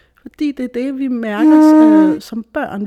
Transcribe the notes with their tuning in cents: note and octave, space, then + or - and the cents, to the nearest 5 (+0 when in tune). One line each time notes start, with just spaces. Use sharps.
D#4 -10